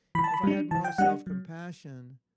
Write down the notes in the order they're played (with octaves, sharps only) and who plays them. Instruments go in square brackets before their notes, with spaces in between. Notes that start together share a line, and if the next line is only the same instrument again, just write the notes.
[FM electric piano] E3 B5
A5
B5
G3 D4
E3 A5
G5
G3 D4 F#5
F#3